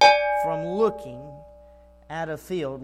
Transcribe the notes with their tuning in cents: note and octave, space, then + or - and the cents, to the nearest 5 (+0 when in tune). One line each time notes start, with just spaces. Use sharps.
D5 +0 G#5 +0